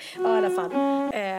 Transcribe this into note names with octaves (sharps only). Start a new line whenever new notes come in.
F#4
C#4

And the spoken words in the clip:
Ja, i alla fall. Eh,